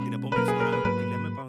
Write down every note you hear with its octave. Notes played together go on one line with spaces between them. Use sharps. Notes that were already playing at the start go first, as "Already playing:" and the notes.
Already playing: B2 G#3 C#4 B4
B4
B2 F#3 A#3 C#4 A#4
G#4
A#4
B4
G#2 F#3 A#3 B4